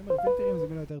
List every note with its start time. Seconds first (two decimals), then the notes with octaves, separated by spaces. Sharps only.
0.10 C5
0.18 F5
0.27 B4